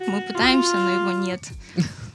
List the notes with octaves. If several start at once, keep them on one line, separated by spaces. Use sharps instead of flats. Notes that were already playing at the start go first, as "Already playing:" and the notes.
Already playing: F#4
F4